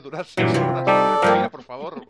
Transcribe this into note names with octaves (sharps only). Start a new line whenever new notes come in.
G2 A#2 E3 F#3
C3 E4 F4
G3 D#4 G4 A4 D5
G2 F3 G3 A#3 A#4